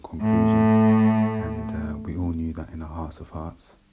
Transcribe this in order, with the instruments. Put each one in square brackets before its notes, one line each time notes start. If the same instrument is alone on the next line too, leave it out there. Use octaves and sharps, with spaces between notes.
[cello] A2 A3